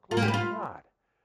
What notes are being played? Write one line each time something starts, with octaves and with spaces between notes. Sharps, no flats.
F4
A#3
G4
B4
F4